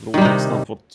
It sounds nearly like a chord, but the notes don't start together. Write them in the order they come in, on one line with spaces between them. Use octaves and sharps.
D#3 G3 D#4 C3